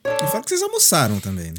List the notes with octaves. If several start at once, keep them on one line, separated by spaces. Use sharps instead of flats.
D4 A4 C#5